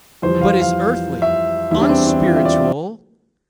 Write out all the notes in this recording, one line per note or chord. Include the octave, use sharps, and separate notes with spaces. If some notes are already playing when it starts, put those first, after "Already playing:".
F2 E3 G3 C5
F5
F5
E5
E2 E3 G3 E4
D4
C4
D4
E4
F4
E5
D5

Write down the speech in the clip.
but is earthly, unspiritual,